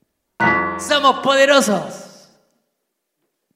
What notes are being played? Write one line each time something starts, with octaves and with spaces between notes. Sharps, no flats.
C2 F2 A#5 F#6 B6